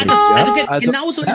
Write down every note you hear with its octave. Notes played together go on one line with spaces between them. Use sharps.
G#4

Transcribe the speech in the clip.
Ja, das, also, ge also, genau so ja?